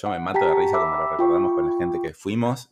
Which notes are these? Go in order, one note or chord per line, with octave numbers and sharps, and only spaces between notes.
F#5
G4 G5 A5 A#5 B6
E5 B5 D6 E6
F4 G5 C#6